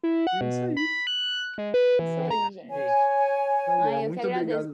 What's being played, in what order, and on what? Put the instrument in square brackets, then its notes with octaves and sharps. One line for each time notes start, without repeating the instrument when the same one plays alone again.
[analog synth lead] E4
F#5
B2
B5
F#6
G#3
B4
E3
A#5
[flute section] C#5 G#5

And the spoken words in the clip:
E é isso aí. Isso Muito aí, obrigado, gente. Valeu, Ai, eu muito que agradeço obrigado.